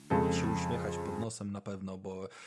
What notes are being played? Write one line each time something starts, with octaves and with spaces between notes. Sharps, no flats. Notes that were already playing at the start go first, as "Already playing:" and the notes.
F2 C#3 F3 G#3 A4